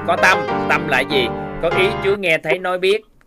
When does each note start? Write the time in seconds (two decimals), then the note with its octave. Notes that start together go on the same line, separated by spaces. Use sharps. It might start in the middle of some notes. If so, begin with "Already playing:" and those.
Already playing: G2 D#3 G#3
0.17 C5 D#5
0.33 G#4 C5
0.48 G2 D3 G3 A#3 G4 A#4
1.10 D#2 D3 G3
1.71 D2 C3 G3 F4 G#4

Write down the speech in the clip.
có tâm. Tâm là gì? Có ý chứa nghe thấy nói biết